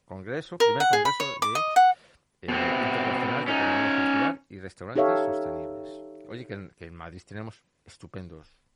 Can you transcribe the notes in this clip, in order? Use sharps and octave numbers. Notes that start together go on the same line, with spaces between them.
A#4
F#5
G#4
B5
C#5
D6
D#5
F#5
B2 C4
C#4 D#4
D#4 G4 A4 C#5 E5 F5